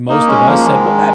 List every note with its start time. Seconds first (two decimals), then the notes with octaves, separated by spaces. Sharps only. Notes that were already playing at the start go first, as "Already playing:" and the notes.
0.09 A#3 D#4
0.28 G#3 C#4
0.47 F3 A#3
0.66 D#3 G#3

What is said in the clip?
most of us said, well, that